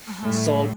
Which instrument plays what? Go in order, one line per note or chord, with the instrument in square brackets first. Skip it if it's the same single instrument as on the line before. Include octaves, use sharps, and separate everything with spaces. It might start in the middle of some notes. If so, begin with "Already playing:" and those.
[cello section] A2 G3 A3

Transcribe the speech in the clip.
Uh-huh, So uh-huh.